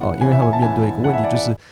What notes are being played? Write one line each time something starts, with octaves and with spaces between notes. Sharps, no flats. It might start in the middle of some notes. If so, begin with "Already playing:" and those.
Already playing: E2 C#3 E3 F#5
E2 C#3 E3 G#5
E5
G#5
A5
E2 C#3 E3 G#5
E2 C#3 E3 F#5
E5
D5
D5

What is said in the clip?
哦，因为他们面对一个问题，就是